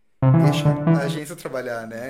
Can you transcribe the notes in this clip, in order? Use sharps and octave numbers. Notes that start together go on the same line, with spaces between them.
C3
E3
D3
D3
E3